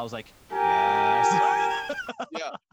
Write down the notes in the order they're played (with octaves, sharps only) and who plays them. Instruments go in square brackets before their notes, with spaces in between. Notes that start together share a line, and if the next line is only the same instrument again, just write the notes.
[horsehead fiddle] G4 A#4 [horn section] G#5